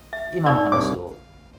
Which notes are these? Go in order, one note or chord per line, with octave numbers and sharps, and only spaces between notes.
E5
D#4 D5 C#6 E6
C2 C#5 D6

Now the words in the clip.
う今の話と